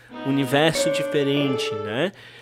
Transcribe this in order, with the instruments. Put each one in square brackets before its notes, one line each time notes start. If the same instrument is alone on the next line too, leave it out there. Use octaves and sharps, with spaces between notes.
[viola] B3 D#4
[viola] D4 [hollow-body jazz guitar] C5 C#5
[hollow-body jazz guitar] G#4 D5 [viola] A4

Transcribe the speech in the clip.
universo diferente, né?